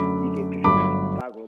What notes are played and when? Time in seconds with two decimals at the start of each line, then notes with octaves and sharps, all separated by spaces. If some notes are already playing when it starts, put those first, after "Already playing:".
Already playing: F#2 D3 F#3 A3 B5 D6
0.64 G1 G2 F#3 A3 B5 D6